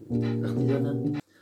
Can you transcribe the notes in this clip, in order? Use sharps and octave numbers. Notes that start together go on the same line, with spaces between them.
A#2 A#3 D4 G4
B2 A#3 C#4 G4
D3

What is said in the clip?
l'artisanat.